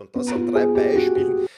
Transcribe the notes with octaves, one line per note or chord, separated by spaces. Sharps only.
B3
F4
G#4
G4
F#4
G4